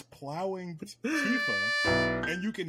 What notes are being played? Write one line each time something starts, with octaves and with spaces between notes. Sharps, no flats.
D5
B1 B3 E4
G6